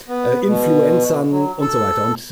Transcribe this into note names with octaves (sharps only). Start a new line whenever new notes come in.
B3
B2
F#3
A4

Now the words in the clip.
äh, Influencern und so weiter. Und